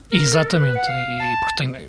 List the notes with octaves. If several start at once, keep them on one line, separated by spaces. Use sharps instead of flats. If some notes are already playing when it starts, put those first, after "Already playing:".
A#4
A4
A#4
B4
F#5
F5
A5